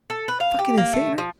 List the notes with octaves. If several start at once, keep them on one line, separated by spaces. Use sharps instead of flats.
A4
B4
F5
G4
A#3
A3
F3